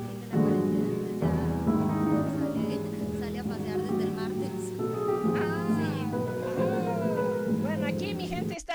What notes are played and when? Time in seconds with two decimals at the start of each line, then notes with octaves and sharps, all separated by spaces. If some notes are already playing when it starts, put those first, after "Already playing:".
Already playing: A#2 G3 G4
0.33 G2 D3 F3 G#3 F#4
0.77 B2 G#3
1.22 E2 C3 E3 G3
1.66 G#2 D#3 G3 E4
1.89 D#4
2.06 D#4
2.11 G2 D#3 G3 D4
2.26 C#4
2.41 D4
2.55 G#2 E3 G#3 E4
3.00 E2 B2 G#3
3.45 G#2 D#3 G3 F#4
3.60 F#4
3.75 F#4
3.89 G2 D#3 G3 G4
4.02 F#4
4.34 A2 F#3
4.79 B2 F#3 A4
4.94 G#4
5.08 G4
5.23 G#2 F3 G#3 G#4
5.68 G#2 D#3 G#3
6.12 B2 F#3 B4
6.27 B4
6.42 C5
6.57 A2 F3 G#3 C5
6.72 A#4
6.87 A#4
7.02 B2 G#3 B4
7.17 B4
7.32 A#4
7.46 G#2 E3 G3
7.76 C5
7.91 F2 D3 F#3
8.35 A2 F3 G#3